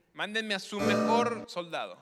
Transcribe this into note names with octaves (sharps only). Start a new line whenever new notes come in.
B2 D3 G3 A3